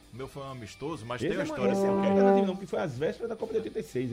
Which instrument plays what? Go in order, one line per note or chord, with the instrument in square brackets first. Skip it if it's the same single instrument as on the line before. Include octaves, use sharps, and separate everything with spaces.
[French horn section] G3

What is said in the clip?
O meu foi um amistoso, mas Esse, tem uma é, história esse é por muito alternativo, não, porque foi às vésperas da Copa de 86.